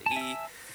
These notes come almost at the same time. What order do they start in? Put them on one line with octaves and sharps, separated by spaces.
A5 G#5 E5 E6